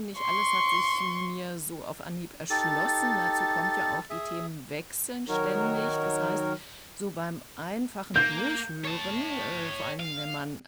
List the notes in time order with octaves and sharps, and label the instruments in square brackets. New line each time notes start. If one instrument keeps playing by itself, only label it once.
[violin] C6 C#6
[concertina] D#4 G4 A4 [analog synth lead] A6
[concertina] G#4 E5
[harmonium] D#3 F#3 D#4 F#4 A#4 C#5
[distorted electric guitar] A#3 [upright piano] G6
[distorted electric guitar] C#5 A5
F5